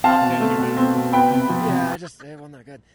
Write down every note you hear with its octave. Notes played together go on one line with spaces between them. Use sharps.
C4 F5 A5
B2
A3
B2
C4
B2
B3 G5 B5
C3
F3
C3